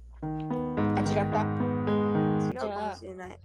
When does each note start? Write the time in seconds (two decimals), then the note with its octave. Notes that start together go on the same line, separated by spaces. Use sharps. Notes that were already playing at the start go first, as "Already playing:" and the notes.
0.22 D#3
0.50 B3
0.77 G#2
1.05 D#3
1.32 G#2
1.60 B3
1.87 G#3
2.15 D#3